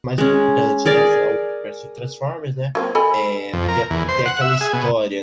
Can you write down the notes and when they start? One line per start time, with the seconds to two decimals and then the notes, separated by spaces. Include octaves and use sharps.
0.18 G#3 C#4
0.85 G#4 A#4 D5
2.75 F#3 A#3 C4
2.95 A4 D#5 G#5 B5
3.53 F2
3.68 A#4
3.90 E2
4.09 C5
4.25 F#5
4.41 E5
4.61 G#4
4.73 B2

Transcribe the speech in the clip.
mais importantes, né? Afinal, o universo Transformers, né? É, tem até aquela história,